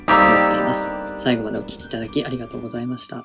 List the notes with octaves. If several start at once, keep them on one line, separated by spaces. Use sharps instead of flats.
G3 A#3 C4 D#4 G4 A4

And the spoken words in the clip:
思っています。最後までお聴きいただきありがとうございました。